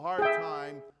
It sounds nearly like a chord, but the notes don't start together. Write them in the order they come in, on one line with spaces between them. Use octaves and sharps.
G#4 G5 E5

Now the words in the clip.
hard time